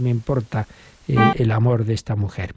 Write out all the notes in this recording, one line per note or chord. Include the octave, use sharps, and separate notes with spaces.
G#3 A3 G4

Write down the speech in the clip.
me importa eh, el amor de esta mujer.